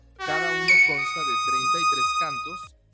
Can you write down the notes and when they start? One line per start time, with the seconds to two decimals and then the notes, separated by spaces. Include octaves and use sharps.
0.21 F#4
0.68 C#7
1.00 D#6